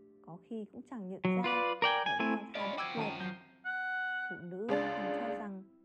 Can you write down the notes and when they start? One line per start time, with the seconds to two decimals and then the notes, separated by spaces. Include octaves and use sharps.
1.25 F#3
1.44 F4 B4 D5
1.82 A#4 D5 G5 G#5
2.06 G#5
2.19 A3 C4 E4 G#5
2.55 C#4 F4 D5 D#5 B5
2.78 F3 F#4 G5 D6 E6 G#6 D#7
2.97 F#2 D#3 A5 D#7
3.20 F#3 G6 C7
3.65 F#5
4.69 C#2 G#3 D4 A6